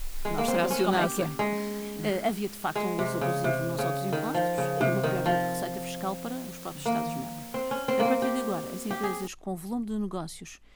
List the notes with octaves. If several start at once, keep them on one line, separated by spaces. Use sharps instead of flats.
G#3
A#3
C4
C#4
G4
G#3
G#3
C3
C#3
C3
C#3
D#3
F3
C#3
C3
D#3
F3
A#3
C4
C#4
C4
A#3
C4
G4
G4
G#4